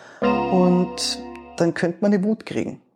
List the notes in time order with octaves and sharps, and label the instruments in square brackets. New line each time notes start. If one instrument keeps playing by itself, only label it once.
[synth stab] C#2 B3 F4 A#5 E7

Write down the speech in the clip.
Und dann könnte man eine Wut kriegen.